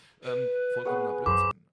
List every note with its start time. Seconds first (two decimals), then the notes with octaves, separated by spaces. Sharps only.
0.24 B4
0.85 B3 G#4 C#5
1.26 F#2 B4 C5 D6